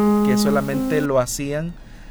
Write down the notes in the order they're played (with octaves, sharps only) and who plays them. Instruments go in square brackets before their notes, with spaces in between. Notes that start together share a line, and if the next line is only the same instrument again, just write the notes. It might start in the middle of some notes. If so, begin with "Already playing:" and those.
Already playing: [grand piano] G#3
C4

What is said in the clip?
que solamente lo hacían